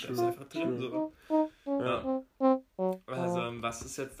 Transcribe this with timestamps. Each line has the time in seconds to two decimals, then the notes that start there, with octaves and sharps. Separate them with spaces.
0.18 F4
0.56 E4
0.92 D#4
1.30 D#4
1.67 C#4
2.05 C4
2.41 C4
2.79 F#3
3.17 F3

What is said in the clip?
True, ist einfach drin. true. So. Ja. Also, was ist jetzt